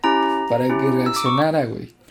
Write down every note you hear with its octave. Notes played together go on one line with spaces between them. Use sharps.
C#4 E4 G4 A#5
C#4 E4 G4
E6
D6
C#6